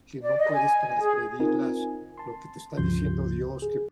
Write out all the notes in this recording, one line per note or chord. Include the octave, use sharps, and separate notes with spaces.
D5
D#5
G#5
G#5
G#4
C4 D#4 F4 A#4 G#5
A5 C6
C#2 G2 C#3 F3 C6 G6
G#4